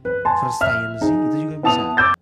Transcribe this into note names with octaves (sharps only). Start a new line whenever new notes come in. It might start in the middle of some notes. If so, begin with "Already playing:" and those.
B4
G#5 A5 C6
E5 F6
D#4 G#4
B3 E4 A5 D#6 F7
D6 E6 G6 A6